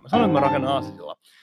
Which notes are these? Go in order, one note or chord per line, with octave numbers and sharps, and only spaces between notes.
G2 D#3 G3 C4 F#5
G#5
A5